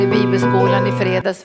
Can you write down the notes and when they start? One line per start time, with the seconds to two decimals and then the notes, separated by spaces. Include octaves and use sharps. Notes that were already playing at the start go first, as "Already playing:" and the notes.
Already playing: B2 G4
0.11 B2
0.42 B2 B4
0.60 B4
0.66 C5